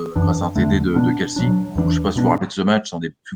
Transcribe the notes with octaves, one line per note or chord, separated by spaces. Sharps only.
F#2 E3 D4
E2 D3 A3 D4
B2 B3 D4
B2 F#3 D4
E2 E3 B3 D4
B2 B3 D4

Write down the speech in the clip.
grâce à un TD de, de Kelsey. je ne sais pas si vous vous rappelez de ce match, c'est un des plus